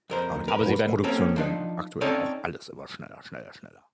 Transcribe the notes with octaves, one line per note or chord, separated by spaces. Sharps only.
F2 A#4 C5
A#4 B4
A#3 C4 C#4 A4 A#4
F3 D4 D#4
C4 C#4 D#4 A4 C#5 D5